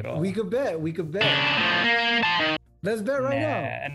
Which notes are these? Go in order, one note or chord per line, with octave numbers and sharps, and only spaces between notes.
C#3 D4
A2 F3
A#3
A5 C6
D#3